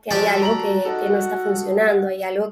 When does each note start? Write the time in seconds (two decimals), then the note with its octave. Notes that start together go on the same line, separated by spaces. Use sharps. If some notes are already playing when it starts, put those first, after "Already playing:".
0.11 F3 G#3 F#4 G4 A4 D5
0.43 A#5 F#7
0.85 D#4 A4 F#5
1.84 F#5